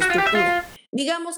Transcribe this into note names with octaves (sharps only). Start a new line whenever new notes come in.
F#4
F4
G4
E5
F4